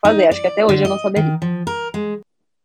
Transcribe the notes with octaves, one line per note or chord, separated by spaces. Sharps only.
D#4
D5
D3
D#5
D#3
F3
A#4
G#3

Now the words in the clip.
fazer. Acho que até hoje eu não saberia.